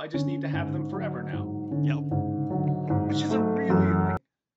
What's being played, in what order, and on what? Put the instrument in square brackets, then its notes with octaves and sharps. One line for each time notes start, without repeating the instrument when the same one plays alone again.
[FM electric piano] D3 [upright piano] C#4
[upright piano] G#2
F#3
G#2
[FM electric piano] D3 [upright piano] C#4
[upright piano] G#2 [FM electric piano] C#3
[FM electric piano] D3 [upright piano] F#3
[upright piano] G#2
[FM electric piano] F#3 [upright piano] A3
[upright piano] F#2 [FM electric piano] E3